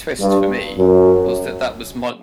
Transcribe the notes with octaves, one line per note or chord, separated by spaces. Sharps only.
G2
F#2